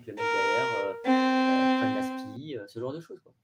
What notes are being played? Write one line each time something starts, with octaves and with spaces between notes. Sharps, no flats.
A#4
C4